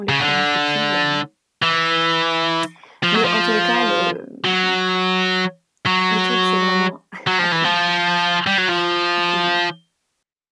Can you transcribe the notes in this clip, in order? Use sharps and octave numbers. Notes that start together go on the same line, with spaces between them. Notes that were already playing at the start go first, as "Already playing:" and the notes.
C#3
D3
E3
F3
F#3
F3
F#3
F#3
F#3
F3
E3
F3
G3
F#3
F3